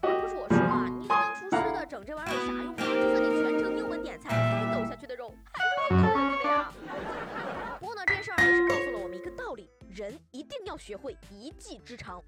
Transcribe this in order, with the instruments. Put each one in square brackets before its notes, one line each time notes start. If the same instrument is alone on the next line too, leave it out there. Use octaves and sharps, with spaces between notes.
[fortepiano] F#4 G4 D#5
E2 B2 F3 G3
B2 C6
G#5 C6 D#6
D3 E4 F5 F#5 A#5
[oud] B3 E4 F#4
[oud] A#3 C4 G4 [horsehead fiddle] D#4 A#4
[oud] E2 A#2 G3 [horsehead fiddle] E5
[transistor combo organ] F#5
C#5
F#2
A4
C#4
C#5
D4
[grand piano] B6
[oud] F4 [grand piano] A#6
[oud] C#5